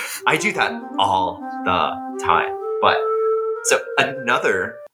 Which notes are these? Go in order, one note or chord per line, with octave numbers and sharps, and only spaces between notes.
G4
F4
G4
A#3
C4
D4
D#4
D4
C4
C4
G4
A4
A#4
C5
A#4
A#4
C5
C5
A#4
D5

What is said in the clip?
I do that all the time. But so another